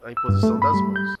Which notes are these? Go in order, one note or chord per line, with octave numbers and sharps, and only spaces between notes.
E6
G2
A3
B5
G3
G6